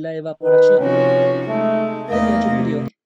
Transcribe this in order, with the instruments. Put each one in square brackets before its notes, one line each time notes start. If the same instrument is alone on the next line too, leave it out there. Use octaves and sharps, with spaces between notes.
[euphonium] D#3 [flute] B4
[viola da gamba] C3 F3 F#4 [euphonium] C#4 [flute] D#4
[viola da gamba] G#3 [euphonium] A3
[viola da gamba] E2 A3 D#5 [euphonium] A#3
[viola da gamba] C3